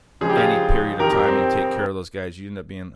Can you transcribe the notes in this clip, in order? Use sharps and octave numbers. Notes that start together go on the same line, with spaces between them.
C#2 C#3 F3 G#4
G4
F4 G#4
F2 D#3 G4 A#4
G4 A#4
C4